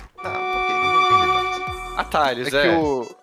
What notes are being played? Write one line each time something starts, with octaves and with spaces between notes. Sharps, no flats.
F#4 D6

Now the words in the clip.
Ah, ok, não vou entender tanto. Atalhos, É que é. o.